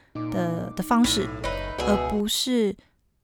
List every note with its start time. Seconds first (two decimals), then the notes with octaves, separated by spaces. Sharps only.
0.15 A#2 D#4 D6
1.04 B1 A2
1.44 F#1 D#4 B4 C#5 E5
1.78 C#2 B2 G#4 E5 F#5 E6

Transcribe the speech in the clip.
的的方式，而不是